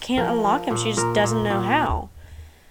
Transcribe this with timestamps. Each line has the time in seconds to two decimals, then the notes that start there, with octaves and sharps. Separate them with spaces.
0.17 F3 A#4
0.44 F3
0.71 A#2
0.97 A#2 A#4
1.24 A#2
1.50 A#2